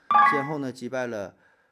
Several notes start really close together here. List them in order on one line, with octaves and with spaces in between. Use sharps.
D6 G#5 G#6 C#6 B6